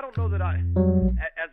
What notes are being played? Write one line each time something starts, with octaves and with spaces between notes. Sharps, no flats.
F2
F#3 G3
A#1